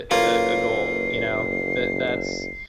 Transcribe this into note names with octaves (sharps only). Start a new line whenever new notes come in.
F#1 A#3 F4 A4 B4 C#5 C7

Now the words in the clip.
a, a goal, you know that that's